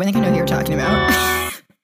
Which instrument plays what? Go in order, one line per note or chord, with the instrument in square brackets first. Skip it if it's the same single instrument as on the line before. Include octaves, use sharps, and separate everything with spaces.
[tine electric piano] C#2 G4 C5
[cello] E2 F#5 [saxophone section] E3 F#4 [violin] A6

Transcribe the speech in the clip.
I think I know who you're talking about.